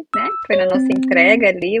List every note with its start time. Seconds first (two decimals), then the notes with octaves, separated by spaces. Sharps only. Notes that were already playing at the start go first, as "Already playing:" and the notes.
0.14 E6
0.53 C#5
0.74 C4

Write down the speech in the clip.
né? Foi na nossa entrega ali,